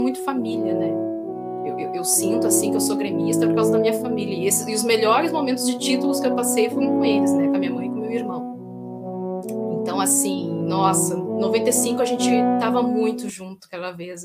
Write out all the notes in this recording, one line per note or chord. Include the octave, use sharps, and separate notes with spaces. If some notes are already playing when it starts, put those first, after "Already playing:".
Already playing: F#4
A2 F#3 E4
B2 F#3 F#4
A2 F#3 E4
C#4
A2 E3 E4
A3
A2 E3 B3
B2 F#3 B3
B2 F#3 C#4
B3
A2 F#3 C#4
B2 F#3 B3
B3
B2 F#3
F#3
B2 F#3 A3
C#4
A2 E3
F#3
A2 F#3 A3
B3
B2 F#3 B3
B3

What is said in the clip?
muito família, né? Eu, eu, eu, sinto, assim, que eu sou gremista por causa da minha família. E, esse, e, os melhores momentos de títulos que eu passei foram com eles, né? Com a minha mãe e com meu irmão. Então, assim, nossa, 95 a gente tava muito junto aquela vez.